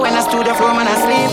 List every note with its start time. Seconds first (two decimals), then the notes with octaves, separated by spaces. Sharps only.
0.05 D#3 F#3 B3 D4 F5
0.28 E5
0.50 D#3 F#3 D4
0.96 D#3 F#3 B3 D4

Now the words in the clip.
when I stood the floor man I sleep.